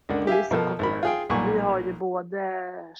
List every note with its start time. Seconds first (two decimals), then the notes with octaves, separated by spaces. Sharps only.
0.09 C#2 D3 A#3 D4 F#5
0.27 G4 E5 F5 G#5
0.51 B2 F3 A4 A#4
0.79 G#1 A#4 B5
1.03 F4 G#4 G5
1.29 B1 A#2 G3 F#5 G#5 C#6